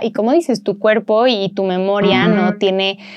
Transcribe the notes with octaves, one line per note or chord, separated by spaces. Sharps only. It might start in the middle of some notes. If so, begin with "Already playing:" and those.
F#3
B2
F3
G#3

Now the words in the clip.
Y como dices, tu cuerpo y tu memoria no tiene